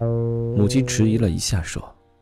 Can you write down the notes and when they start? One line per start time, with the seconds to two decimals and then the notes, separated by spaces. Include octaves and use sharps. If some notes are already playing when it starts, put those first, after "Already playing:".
Already playing: A#2
0.53 B2
1.12 D3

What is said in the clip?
母亲迟疑了一下，说